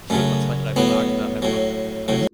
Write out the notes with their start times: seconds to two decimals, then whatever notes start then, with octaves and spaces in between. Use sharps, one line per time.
0.10 F#2 C#3 F#3 A3
0.76 A2 F#3 B3
1.42 A2 F#3
2.08 A2 F#3